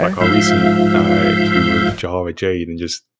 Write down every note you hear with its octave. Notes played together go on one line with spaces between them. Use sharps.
G#2 F3 E5 F5 G6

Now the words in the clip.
like our recent uh, interview with Jahara Jade, and just